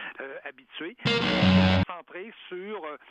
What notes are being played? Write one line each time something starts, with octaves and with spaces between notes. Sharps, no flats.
A#3
B1
F#2